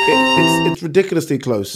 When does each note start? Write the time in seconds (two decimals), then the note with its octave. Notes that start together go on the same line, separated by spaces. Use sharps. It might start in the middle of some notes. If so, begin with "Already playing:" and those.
Already playing: G4 A#5
0.12 C4
0.36 E3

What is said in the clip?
It, it's it's ridiculously close.